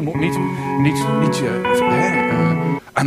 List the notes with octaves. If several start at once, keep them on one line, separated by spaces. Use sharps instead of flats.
C#3
F#3
C#3
C#3
A3 B4
F#3
F#3
B3 B4
A4
F#3
A4
B3
A4
E3
C#3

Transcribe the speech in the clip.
moet niet, niet, niet je, hè, uh, aan